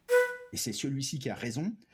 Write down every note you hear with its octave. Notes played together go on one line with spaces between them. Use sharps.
B4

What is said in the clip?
Et c'est celui-ci qui a raison,